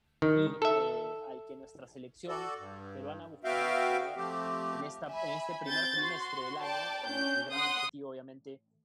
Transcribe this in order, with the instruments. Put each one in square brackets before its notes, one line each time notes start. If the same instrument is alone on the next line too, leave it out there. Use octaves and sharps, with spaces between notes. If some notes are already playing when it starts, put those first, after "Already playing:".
[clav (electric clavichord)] D#3
A4 E5
[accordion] F#4 A4 D5
G2
B3 F#4 E5 F5 G5
F3 A3 C4 G4
[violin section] E5 G#5 B5
C4 G6 A6
F#4 C6
D5 G5 A5
C#4 D4 G6
F#5 C6 D#6